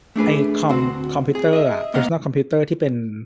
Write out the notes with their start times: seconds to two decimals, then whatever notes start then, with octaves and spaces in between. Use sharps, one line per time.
0.16 A3 D4 G#4 B4
0.69 D2 C4 F#4
1.35 G#4
1.53 D#5 E5
1.94 A#3 B3 D#5 F5 F#5